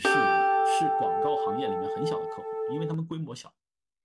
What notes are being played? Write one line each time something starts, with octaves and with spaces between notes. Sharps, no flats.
G4 A4